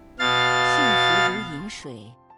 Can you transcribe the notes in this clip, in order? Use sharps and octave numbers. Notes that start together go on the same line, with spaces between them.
B2 F5 A6